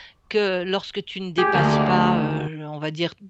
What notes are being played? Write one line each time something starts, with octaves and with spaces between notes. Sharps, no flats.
G4 G#4
D2 A#3 D#5